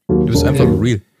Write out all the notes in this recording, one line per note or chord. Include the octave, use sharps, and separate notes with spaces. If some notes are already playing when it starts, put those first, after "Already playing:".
D#2 D#3 F#3 A#3
E1
D#2 D#3 F#3 A#3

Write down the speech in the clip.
Du bist einfach Nee. real.